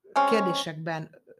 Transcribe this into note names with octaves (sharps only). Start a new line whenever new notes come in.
G#3 C4 C#4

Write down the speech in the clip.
kérdésekben